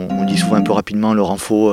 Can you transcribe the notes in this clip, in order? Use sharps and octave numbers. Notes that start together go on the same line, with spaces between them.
G3 C4 F5
F3 F5
A3 D4